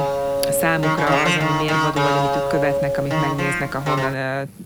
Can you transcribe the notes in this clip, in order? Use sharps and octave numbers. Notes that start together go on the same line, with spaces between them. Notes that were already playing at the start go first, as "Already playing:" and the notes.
Already playing: C#3
D#3
C#3
D#3
C#3
F3
D#3
D#3
C#3
D#3
F3
C3
C3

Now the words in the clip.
számukra az, ami mérvadó, vagy amit ők követnek, amit megnéznek, ahonnan